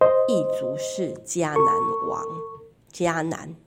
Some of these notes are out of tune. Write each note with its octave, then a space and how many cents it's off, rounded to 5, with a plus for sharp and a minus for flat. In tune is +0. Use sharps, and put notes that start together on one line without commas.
C5 +0 D#5 +0
A4 +45 C#6 +0